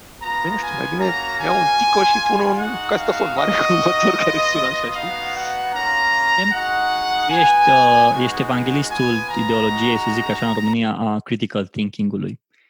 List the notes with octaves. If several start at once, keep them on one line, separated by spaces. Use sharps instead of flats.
B3 F4 A#5
G#5
A#3 C#4 F#4 A#5
G#5
A#3 F4
G#3 D#4 F#4 F#5
F5
A#3 D#4 F#4 D#5
B3 F4
B3 D#4 F#4 F5
F#5
A#3 C#4 F4 A#5
G#3 D#4 F#4 F#5
B3 F#4 G#5
G#3 B3 D#4 F#4
B3 F4 G#5
A#5
G#3 D#4 F#4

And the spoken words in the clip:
Păi nu știu, mai bine iau un tico și pun un castofon mare cu un motor care sună așa, știi? Tu ești, uh, ești evanghelistul ideologiei, să zic așa, în România, a critical thinking-ului.